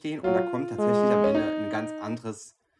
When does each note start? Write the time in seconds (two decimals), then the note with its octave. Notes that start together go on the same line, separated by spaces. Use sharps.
0.24 F#3 F4
0.79 G#3
1.24 C#4
1.35 D#4